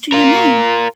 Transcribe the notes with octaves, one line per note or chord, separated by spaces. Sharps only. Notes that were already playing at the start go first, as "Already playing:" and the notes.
F4 A#4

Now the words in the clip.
to your name.